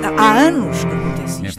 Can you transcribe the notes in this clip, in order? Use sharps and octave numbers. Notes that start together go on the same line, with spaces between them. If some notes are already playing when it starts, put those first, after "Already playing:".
Already playing: D#2 D#3
C#4
F2 C3 E3